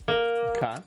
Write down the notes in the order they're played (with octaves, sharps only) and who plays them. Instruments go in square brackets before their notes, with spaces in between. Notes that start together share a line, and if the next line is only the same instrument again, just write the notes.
[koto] A#3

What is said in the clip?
Okay.